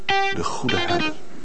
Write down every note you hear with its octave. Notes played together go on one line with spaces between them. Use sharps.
G4
G4
F4
F4
D#4